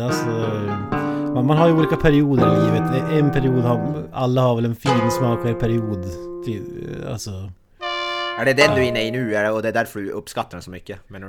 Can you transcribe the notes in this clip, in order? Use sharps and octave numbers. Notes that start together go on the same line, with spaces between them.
D#3 F3 B3 B4
C#3 A#3
G#4 F5
D3 B3 C4
C#4 F4 B4 F#5
F4 G4
E2 D#3 G4 C5 D5 D#6
F3 G#4 B4
F4 D5
G#3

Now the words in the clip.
Alltså, man, man har ju olika perioder i livet. En period har... Alla har väl en finsmakarperiod. Till, alltså... Är det den Ja. du är inne i nu och det är därför du uppskattar den så mycket menar